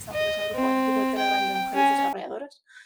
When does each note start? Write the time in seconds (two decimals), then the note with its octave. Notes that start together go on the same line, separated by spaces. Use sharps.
0.13 D#5
0.55 C4
1.18 G5
1.75 C#4 G#5